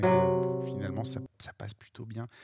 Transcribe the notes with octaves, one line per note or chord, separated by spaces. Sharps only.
C3 F#3